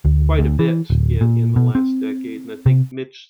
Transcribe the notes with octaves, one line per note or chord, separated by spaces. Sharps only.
D2
D2
E3
D1
A#2
B2
C4
C3